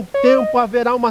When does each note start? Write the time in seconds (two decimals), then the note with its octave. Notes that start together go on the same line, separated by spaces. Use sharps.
0.14 C#5
0.26 D5
0.38 D#5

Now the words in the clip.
o tempo haverá uma